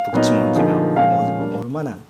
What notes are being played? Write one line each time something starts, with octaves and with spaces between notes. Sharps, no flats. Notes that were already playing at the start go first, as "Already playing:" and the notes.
Already playing: F5
A#2 F#3 B3 D#4
D3 F3 A#3 D#4 G#4
A#2 F3 G#3 C#4 F5
G3 A#3 D4